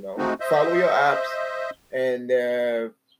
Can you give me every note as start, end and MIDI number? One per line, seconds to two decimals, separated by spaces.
0.18 0.34 53
0.18 0.34 56
0.18 0.34 57
0.18 0.34 60
0.18 0.34 63
0.18 0.34 66
0.40 1.70 72
0.40 1.70 75
0.40 1.70 76